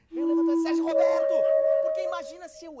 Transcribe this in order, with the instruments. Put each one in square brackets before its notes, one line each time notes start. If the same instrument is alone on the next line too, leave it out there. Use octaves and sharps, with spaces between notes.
[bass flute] E4
[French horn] C#5 [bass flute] D#5